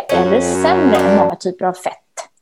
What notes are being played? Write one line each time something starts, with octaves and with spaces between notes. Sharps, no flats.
F2 C#4
F#2
F2
F#2
D#4
D4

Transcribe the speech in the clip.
eller sämre än många typer av fett.